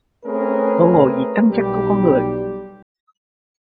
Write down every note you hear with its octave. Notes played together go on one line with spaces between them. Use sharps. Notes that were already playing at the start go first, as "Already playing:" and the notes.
A3 C4 C#4 G#4 A#4 B4
B1 G3 G4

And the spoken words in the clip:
Vô ngồi gì tính chất của con người.